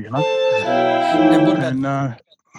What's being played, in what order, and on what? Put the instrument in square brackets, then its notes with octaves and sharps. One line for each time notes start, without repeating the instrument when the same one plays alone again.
[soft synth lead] A4 [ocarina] C5 [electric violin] A5
[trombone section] B2 F#3 [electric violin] E4 G5 [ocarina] F5
[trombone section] F2 A2 E3 [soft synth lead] D#4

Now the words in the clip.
You know. Yeah. And what about and, uh,